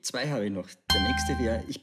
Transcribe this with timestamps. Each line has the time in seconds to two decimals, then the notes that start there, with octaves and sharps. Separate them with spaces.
0.90 D#2 G#3 G5 C6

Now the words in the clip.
zwei habe ich noch. Der nächste wäre, ich